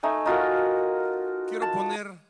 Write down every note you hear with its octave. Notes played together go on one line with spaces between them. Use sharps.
A3 D#4 G#5
D#4 F4 F#4 A#4
A5